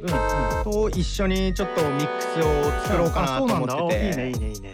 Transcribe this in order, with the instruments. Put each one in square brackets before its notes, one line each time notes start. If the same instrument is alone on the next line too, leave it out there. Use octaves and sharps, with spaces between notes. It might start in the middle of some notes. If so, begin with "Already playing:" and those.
[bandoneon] D#4 A4 C5
[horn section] F#3 G3 A3 B3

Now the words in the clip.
うんうん。と一緒にちょっとミックスを作ろうかなと思ってて、いいねいいねいいね。